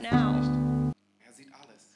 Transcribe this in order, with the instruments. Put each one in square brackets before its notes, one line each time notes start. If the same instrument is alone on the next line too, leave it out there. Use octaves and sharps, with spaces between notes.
[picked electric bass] D2 D3 B3